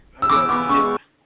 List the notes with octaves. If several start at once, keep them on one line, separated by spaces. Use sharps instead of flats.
E6
E2 D6
B3 D6
G#3 C#6